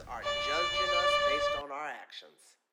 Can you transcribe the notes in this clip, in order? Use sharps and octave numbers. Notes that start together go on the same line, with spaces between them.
D5